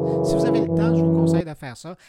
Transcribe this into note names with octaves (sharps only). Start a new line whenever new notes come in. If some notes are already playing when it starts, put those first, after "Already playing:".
Already playing: F#2 C#3 E3
E4
F#2 E3